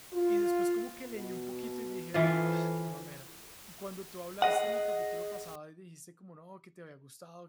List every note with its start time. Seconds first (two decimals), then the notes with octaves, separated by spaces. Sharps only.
0.13 F4
1.14 B2
2.14 E3 F4 A4 B4 C5
4.42 G#4 D#5 F#5